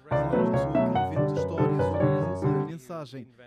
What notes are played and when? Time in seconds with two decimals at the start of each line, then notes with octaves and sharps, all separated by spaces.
0.11 C#2 D5
0.33 B2 F#3 A3 B4
0.53 C#2 C#5
0.75 B2 F#3 A3 E5
0.95 F#2 F#5
1.16 D3 G3 D5
1.37 F#2 B4
1.58 D3 G3 A4
1.79 F#2 B4
1.94 D5
2.00 D3 G3 C#5
2.22 F#2
2.42 D3 G3